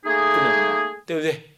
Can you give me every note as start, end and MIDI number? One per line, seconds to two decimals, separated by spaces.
0.05 0.93 57
0.05 0.93 58
0.05 0.93 63
0.05 0.93 68